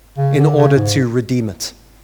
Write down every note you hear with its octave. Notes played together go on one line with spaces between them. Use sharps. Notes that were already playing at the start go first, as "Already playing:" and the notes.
C#3
D3
C#3
G#2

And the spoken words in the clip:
in order to redeem it,